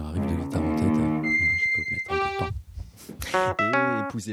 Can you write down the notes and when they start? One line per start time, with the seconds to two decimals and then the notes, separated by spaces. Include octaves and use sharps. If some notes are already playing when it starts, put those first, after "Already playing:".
0.15 C#2
0.52 D#2
1.25 C7
2.10 G4
3.34 F#3
3.59 E5
3.73 C#4